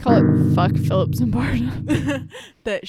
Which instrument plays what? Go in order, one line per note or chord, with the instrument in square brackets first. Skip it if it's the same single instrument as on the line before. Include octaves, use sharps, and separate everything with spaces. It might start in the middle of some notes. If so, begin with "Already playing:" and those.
[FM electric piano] G2 B2 D3 D#3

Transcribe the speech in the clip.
call it "Fuck Philip Zimbardo"? that